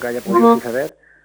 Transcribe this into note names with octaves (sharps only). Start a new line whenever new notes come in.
G3
F4
A#3